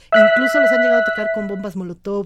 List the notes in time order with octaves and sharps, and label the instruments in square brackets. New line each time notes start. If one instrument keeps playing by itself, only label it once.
[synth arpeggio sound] E5 F#6 B6